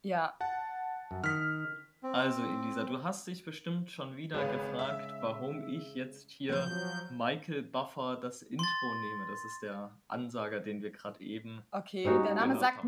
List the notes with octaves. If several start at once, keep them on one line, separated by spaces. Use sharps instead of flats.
F#5 A5
F#2
D#3 F6 B6
C4
G#1 C#3 G#3 B4
E5
A#1 F3 F#3 C5 G6
C6 A6
G3 C#4 D#4 F#4